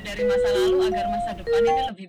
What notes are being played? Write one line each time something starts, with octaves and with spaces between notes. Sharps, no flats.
B4
F#4
F5
A#4
G5